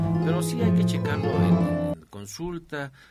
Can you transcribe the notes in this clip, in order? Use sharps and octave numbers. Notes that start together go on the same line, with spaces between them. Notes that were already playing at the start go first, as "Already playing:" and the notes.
Already playing: G#2 E3
F4
G#4
A2 F3
B4
A4
G#4
F4
F2 E3 A4
G#4
E4
D4